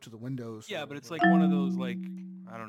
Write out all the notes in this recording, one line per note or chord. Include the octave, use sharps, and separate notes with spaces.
F#3 E4 F5